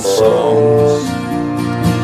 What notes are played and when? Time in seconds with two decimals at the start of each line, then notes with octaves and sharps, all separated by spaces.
0.04 G2
0.17 A2
0.30 B2
0.43 D3
0.56 D3